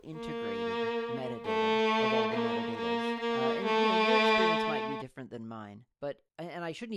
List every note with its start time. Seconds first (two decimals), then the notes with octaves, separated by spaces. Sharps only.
0.15 A#3
1.46 A3
2.33 A#3
2.76 A#3
3.20 A#3
3.64 A3